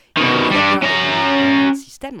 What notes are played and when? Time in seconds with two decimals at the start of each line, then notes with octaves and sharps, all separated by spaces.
0.17 B2 D#3
0.51 G3 D4
0.83 C#4 A#5